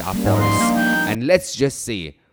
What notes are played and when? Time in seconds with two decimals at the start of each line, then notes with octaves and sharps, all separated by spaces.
0.13 G3 A#3 C#4
0.26 G#2 D#4 D#5
0.40 F3 G3 D5 C6
0.60 A#3 D4
0.76 F3 D#4 G5